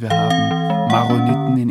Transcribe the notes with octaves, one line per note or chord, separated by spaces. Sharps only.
E3 F5
C4 F5
E3
G#3
A#3 F#5
C#4
D3